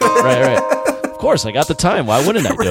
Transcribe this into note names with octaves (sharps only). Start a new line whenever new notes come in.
D#4 C5